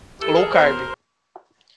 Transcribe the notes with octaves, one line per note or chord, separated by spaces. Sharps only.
A2 E3 G4 A4
G#4 A#4
E2 B2 A#4 C5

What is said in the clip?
low carb.